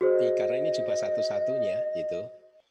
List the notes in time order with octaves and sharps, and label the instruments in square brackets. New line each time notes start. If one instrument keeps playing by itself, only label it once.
[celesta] F#4 G#4 C5 [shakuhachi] D#5